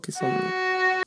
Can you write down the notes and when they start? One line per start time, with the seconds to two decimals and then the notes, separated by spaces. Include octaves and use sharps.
0.18 F#4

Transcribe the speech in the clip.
Que son